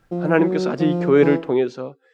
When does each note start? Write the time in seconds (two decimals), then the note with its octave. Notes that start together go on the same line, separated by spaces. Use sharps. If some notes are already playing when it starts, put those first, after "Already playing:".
0.11 F3
0.38 F#3
0.80 F3
1.22 E3